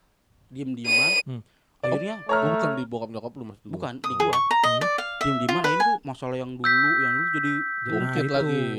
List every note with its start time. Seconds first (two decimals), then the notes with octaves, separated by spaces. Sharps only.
0.86 D#7
1.83 D5
2.29 A3 C#5 A#5 F6
4.04 D#6
4.20 G#4
4.33 C#6
4.51 A#5
4.63 D#5
4.81 D5
4.98 F5
5.21 E5
5.49 F4
5.64 B4
5.80 G#5
6.64 E6 G6 B6